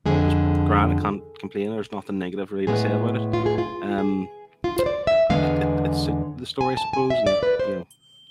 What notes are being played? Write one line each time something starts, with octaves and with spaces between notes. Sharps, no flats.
F2 D3 G#3 G#4
A2 G#3 B3 G#4
F4
G#4
F4
G#4
F4
C5
D5
E5
E2 D3 G#3 B3 F5
G#5
A5
G#5
E5
D5
B4
C5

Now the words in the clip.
was grand. I can't complain. There's nothing negative really to say about it. Um, it it, it suited the story, I suppose, and you know,